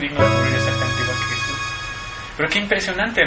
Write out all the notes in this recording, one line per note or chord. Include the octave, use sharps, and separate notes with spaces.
G2 B2 G#3 E4 C#5 C#6 D#6 G#6